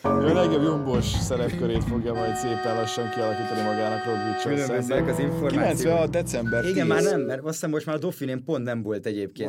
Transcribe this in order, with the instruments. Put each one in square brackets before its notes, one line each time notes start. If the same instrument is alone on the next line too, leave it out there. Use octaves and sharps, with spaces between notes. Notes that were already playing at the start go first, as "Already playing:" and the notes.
[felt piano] F#1 G#3 C#5 D6
[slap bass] C2 G#2 D#3 G#3
G#1 F2 G#2 E3
D3 E3
F3
G#1 C#2
C2 A#3
[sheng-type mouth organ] F#4 D#5 G6
[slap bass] B1 G2 [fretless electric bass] E3
[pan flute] F#6
[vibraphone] D4 F#4 C#5 [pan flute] G#4